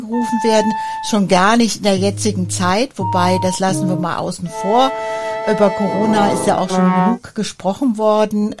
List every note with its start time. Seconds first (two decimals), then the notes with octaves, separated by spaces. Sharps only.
0.14 A5
1.97 G#2
3.01 G#2 A#5
3.69 C#3 D#4
4.50 A4 E5
5.87 G#2 C3 E3
6.70 F#3 G4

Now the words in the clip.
gerufen werden, schon gar nicht in der jetzigen Zeit, wobei das lassen wir mal außen vor. Über Corona ist ja auch schon genug gesprochen worden.